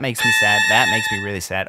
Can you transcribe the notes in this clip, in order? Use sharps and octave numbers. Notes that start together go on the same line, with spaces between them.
A5 A6 A#6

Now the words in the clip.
makes me sad. That makes me really sad.